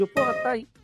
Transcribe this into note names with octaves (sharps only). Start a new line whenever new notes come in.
D#5